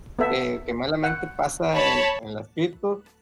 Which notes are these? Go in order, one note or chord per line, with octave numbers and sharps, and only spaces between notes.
B3 A4 E5
F#5
C#5 A5 B5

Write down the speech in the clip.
que malamente pasa en, las criptos,